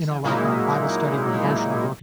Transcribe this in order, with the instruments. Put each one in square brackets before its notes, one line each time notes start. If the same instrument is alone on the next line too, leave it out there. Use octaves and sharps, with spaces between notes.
[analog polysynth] A#2 F#3 G#3 A#3 D#4 E4